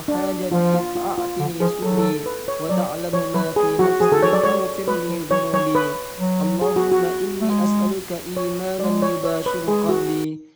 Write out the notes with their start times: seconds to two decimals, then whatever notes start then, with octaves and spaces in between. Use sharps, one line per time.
0.08 D4
0.51 F3 F4
0.74 F4
0.95 F4
1.18 F4
1.40 D3
1.60 F3 G#4
1.82 F#3 A4
1.97 A4
2.26 B4
2.48 C#5
2.69 F#3 D5
3.13 F3 C#5
3.35 F#3 B4
3.56 G#4
3.79 F#3 F#4
4.00 F3 G#4
4.12 D3 A4
4.23 F3 C#5
4.33 F#3 D5
4.44 G#3 C#5
4.88 G#3 B4
5.09 F3
5.31 F#3 C#5
5.53 F#3 C#5
5.75 B4
6.18 F#3
6.62 G#4
6.76 F#4
6.92 F#4
7.41 A3
7.50 G#3
8.37 C#5
8.80 G#3 D5
9.02 C#5
9.24 C#5
9.46 B4
9.67 G#3 G#4
9.89 F#4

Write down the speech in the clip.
حاجتي فأعطني سؤلي وتعلم ما في نفسي فاغفر لي ذنوبي. اللهم إني أسألك إيمانا يباشر قلبي